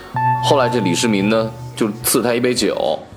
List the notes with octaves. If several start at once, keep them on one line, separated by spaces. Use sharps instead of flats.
B2 A5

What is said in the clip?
后来这李世民呢就赐他一杯酒，